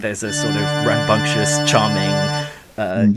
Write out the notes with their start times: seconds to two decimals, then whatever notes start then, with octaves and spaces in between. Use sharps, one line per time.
0.25 D3 D4 F#6 A6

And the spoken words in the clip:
there's a sort of rambunctious charming uh, mm.